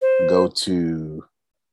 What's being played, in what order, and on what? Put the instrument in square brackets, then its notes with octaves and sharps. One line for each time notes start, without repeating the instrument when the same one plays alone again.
[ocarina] C5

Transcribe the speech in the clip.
go to